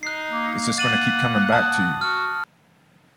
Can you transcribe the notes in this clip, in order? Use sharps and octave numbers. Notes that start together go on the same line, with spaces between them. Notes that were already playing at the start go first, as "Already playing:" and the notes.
D#4 F#6 C7
A#3
A#3 F#5 A6 D#7 F#7
F#5 A5 D#6
F#4 F6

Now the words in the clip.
is just going to keep coming back to you.